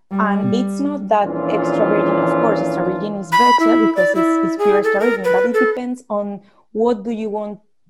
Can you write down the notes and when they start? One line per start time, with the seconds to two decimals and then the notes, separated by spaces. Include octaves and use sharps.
0.11 G3
1.23 F2 A#2 E3 C#4 D4 F4
3.32 B5
3.60 E4
3.96 D5
4.15 E4
4.58 G#4
4.84 A4
5.00 A#4
5.24 B4
5.54 A4